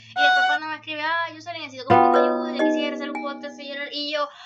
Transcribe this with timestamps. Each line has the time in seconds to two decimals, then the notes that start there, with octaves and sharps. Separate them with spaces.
0.18 F#5
1.90 B3 F4 F#4 G5
2.14 B4 C#5 D#5
2.59 D#4 G4 D#5
3.15 G#5